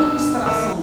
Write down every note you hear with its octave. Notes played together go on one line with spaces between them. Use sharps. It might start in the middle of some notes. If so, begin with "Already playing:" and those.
Already playing: B2 G#3 B3 E6
D#3 A3 E6